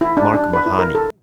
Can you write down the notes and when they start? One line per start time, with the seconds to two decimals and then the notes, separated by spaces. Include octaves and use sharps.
0.01 E4
0.17 D4
0.34 D4
0.53 B4
0.66 E4
0.79 A#4
0.95 A4